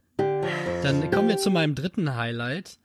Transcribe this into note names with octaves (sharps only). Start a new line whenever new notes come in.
D3 G4
F3
F2
F3
G4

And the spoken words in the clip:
Dann kommen wir zu meinem dritten Highlight.